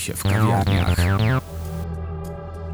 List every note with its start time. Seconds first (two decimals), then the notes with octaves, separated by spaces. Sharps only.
0.25 G2
0.35 A2
0.46 A#2
0.56 G2
0.67 G2
0.77 F2
0.87 F2
0.98 F2
1.08 G2
1.19 A2
1.29 C3